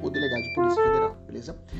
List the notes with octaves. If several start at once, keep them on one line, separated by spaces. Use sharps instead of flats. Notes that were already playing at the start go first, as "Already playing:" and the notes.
A6
D7
F4
A4